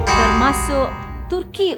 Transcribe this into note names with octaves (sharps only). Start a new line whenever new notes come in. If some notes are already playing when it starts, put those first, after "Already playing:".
G3 G#3 F#4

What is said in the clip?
termasuk Turki